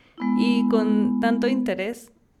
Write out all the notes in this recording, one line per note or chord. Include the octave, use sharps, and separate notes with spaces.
G#3 B3 E4